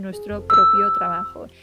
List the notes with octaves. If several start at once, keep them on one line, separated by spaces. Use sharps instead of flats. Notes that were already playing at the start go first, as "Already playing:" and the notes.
E6